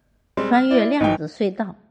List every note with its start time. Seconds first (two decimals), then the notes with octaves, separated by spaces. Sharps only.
0.37 G3 G#3 C4
0.53 F6
0.71 E4 D5
1.00 G#1 E3 D#4 G5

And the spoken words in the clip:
穿越量子隧道，